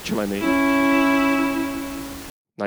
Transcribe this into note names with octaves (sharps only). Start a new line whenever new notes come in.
C#4 E4